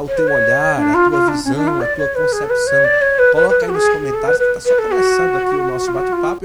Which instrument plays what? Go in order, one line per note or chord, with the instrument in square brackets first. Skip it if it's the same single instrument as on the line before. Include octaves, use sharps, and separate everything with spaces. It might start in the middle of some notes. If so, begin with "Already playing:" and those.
[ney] C#5
B4
C#5
D4
F4
F4
D4
C#4
D4
F4
D5
C#5
B4
G#4
A4
B4
C#5
D5
C#5
B4
B4
B4
A4
F#4
G#4
G#4
A4
B4
B4
B4
A4
F#4
F4
F#4
F4